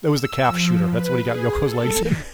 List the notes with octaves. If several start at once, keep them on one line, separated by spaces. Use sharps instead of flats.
E6
F3
B4
G#4
A4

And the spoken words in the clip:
That was the calf shooter. That's what he got Yoko's legs